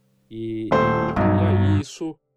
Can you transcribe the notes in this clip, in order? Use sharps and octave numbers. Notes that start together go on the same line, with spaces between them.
D#1 A3 C5
B1 G2 F#3 D#4